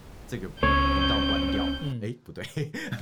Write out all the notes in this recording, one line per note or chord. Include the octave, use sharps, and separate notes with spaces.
C#2 C4 C#4 C#5 G6